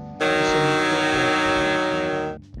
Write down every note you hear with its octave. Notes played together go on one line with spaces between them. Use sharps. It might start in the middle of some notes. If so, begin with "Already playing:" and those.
D#3 F#3